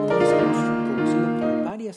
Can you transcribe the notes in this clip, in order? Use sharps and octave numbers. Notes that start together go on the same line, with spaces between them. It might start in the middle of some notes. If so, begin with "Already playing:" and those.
Already playing: D3 G#3 D#5
A#4 D5
F4
D#4
D#3 A#3 F4
D#3 A#3 F4
D#4